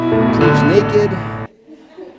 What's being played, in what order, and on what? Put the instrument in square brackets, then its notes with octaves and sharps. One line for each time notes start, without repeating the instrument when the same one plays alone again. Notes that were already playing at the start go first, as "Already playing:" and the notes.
Already playing: [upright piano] B1 B2 [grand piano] E4
[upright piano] A2 [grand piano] A3
[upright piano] B2
A1 A2
[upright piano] A1 A2 [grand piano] D3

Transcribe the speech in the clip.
preach naked.